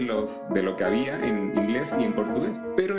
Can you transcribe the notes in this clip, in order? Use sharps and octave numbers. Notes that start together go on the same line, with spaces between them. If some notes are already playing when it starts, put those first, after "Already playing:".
Already playing: A#3
C#4
E4
G#4
G#4
E4
A#3
A#3
A#4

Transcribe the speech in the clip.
lo, de lo que había en inglés y en portugués, pero